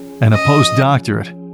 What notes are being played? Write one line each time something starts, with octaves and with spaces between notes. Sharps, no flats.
D#5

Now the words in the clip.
and a postdoctorate